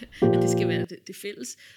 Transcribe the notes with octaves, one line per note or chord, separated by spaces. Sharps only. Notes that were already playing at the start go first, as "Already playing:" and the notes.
A#2 F3 G4